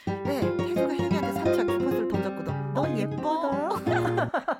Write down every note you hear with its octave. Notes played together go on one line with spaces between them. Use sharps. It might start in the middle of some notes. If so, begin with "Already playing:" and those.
G3 G4
G4 A#4
F4 G#4 C5
A#4 C#5
C#4 C5 D#5
A#4 C#5
G3
C#5 F5
F5
F4 C5 D#5
A#4 C#5
C4
G#4 C5
G3 G4 A#4
C#3 G4
D#4 F4 G#4
G#4
C4 G4
G3 G4
G4
A#2 F4 G#4